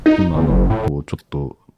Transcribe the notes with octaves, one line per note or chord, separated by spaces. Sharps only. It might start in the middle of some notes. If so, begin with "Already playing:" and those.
D#4
E2
F#1
A2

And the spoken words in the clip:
今のこうちょっと、